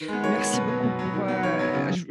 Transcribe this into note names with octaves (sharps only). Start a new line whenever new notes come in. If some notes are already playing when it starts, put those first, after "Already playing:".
Already playing: D#3 B4
G#3 B3
D#3 C#5
G#3 B3
B2 B4
F#3 B3
B2
F#3 B3
D#3
F#3 B3
D#3 C#5
F#3 B3
C#3